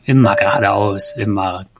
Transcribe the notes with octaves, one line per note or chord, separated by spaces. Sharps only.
D5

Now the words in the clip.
Immer geradeaus, immer